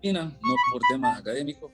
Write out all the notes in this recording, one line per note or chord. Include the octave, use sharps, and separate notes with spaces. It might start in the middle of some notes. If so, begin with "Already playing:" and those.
C#6
B5
C#6
B5
A5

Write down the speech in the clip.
no por temas académicos,